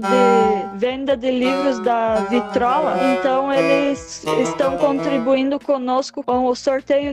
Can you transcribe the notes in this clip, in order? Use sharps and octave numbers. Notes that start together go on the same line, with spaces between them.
G3
F#3
G3
G#3
G3
F#3
F3
F#3
E3
D#3
E3
F3
D#3
E3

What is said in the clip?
de venda de livros da Vitrola. Então, eles estão contribuindo conosco com o sorteio